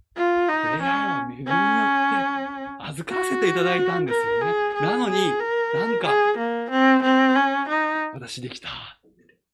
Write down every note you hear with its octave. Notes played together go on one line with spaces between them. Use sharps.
F4
D#4
C#4
C#4
F#4
A#4
G#4
G#4
G#4
A#4
G#4
A#3
C4
C4
C#4
D#4